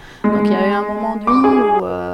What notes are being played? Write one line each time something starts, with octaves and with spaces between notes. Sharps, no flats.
G#3
D6
G#4